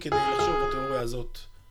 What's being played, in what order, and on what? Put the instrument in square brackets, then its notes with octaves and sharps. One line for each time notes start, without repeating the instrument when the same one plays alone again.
[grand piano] G#4
G#4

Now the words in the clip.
כדי לחשוב, התיאוריה הזאת